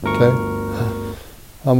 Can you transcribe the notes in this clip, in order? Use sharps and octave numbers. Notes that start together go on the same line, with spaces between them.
G1 D2 A#4 C#6